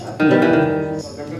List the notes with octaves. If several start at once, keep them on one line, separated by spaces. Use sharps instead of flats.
D#3
G3
E3
D#3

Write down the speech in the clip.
Nie.